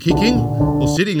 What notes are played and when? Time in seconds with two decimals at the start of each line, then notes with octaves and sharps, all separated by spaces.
0.09 C2 D3 D4
0.36 A#2
0.60 C2 D3 D4